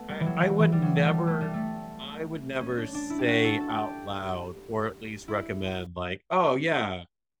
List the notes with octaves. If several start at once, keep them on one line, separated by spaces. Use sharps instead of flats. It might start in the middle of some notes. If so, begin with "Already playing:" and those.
Already playing: A3 B3
G3
E3
F#3
E3
E3
G3
F#3
A3
G3
A3
G3
A3
C#4
D4
D4
E4
G4
F#4
A4
A4
G4
E4